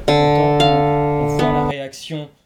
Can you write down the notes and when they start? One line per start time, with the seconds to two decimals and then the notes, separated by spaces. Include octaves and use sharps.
0.08 D3
0.60 F5
1.39 B3